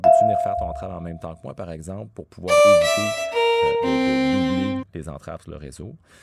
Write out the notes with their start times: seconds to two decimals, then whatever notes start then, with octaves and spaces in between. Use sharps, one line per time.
0.04 E5 F5
2.48 D5
2.83 E5
3.32 A#4
3.83 C4